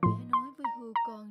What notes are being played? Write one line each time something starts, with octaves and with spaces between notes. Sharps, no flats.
A2 F3 C6
C6
A#5
A#5